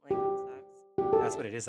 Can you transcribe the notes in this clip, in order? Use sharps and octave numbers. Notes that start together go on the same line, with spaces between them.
G4
G4
A4